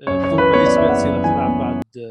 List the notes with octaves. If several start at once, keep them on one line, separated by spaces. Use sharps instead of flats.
F#2 C#5
C#5
E3
B4
B3 C#5
D5
F#1 E5
F#5
F#2
E3 G#5
B3